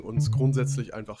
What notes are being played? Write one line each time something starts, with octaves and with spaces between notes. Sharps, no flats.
D3
A2
C#3